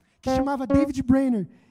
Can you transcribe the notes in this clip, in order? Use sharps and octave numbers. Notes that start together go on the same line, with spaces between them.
C4
C#4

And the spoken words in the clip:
que chamava David Brainerd,